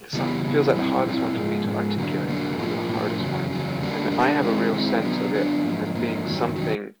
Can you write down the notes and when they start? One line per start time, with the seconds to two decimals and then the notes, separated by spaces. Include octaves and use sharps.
0.13 C#3 E3 G3 B3
0.44 C#3 E3 G3 B3
0.74 A#2 G3 C4 E4
1.05 A#2 G3 C4 E4
1.36 G#2 F3 G#3
1.66 G#2 F3 G#3
1.97 D3 F#3 A#3
2.28 D3 F#3 A#3
2.57 A2 F3 A#3
2.89 A2 F3 A#3
3.19 E2 C#3 F#3
3.49 E2 C#3 F#3
3.81 D3 G3 A#3 D4
4.11 D3 G3 A#3 D4
4.41 D#3 G#3 C4 E4
4.73 D#3 G#3 C4 E4
5.02 D3 F#3 B3 D4
5.34 D3 F#3 B3 D4
5.64 G#2 F3 A#3
5.95 G#2 F3 A#3
6.26 G2 D#3 F#3
6.56 D#3 F#3